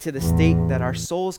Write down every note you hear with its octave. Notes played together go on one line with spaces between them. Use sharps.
A1 E2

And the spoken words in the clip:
to the state that our souls